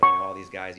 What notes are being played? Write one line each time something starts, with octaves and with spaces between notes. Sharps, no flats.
C#6